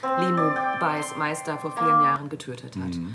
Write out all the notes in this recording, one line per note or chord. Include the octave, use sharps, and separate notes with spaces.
C4
D5
G5
C6
A#3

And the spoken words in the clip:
Limo Bais Meister vor vielen Jahren getötet hat.